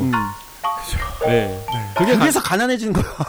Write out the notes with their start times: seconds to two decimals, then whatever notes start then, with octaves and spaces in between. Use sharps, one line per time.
0.13 A#5 C6 C#6 F6 F#6 A6
0.64 F5 A5 C#6 D#6
0.98 D6 A#6 C7
1.21 A#4 C#5 D#5 G5
1.68 A5 G7
1.96 C#5 E5 A5 A#5 C6 F6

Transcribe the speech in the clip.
음. 네. 네. 그게 가, 그래서 가 난해지는 거야.